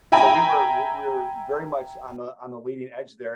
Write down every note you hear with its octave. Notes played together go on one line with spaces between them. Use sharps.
E5 G5 G#5 A#5 B5